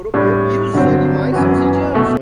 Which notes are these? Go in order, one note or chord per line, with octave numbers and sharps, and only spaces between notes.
A2 G3 D4
G2 D3 F#3 C4
F#2 E3 B3 F#4
B2 A3